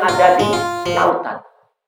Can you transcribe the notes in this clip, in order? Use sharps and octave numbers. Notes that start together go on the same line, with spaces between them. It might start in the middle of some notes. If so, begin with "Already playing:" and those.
F4
G#3
F4
F3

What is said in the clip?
ada di lautan.